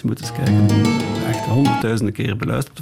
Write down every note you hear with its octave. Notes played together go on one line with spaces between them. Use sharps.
A#2
G#2
A#3
A4
D2
E4
A5
C#4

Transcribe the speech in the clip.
Je moet eens kijken, echt honderdduizenden keren beluisterd.